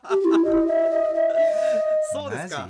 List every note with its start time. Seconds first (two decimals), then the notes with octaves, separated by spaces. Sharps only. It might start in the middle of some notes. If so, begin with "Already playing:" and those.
0.10 G4
0.21 G4
0.25 E4
0.45 D#5
0.67 E5
0.90 D#5
1.14 E5
1.35 E5
1.44 D#5
1.76 D#5